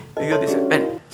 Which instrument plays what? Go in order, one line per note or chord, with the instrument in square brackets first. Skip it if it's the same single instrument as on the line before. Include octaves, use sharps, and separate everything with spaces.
[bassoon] G2 [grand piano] A4 [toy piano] D#5
[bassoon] A3 [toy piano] C#5 A5 C6
[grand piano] G3 D4 F#4 [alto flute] C#4 [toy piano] G#4 D5
[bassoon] D#3 [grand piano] E4 F5 [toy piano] F#4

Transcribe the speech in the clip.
Y Dios dice, ven,